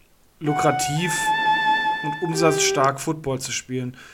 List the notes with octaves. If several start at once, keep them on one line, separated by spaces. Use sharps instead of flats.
F#5
A5
G4